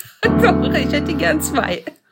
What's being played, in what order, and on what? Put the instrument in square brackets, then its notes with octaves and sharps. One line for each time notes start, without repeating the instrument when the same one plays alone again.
[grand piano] E2 D3 F#3 A3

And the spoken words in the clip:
Doch, ich hätte gern zwei.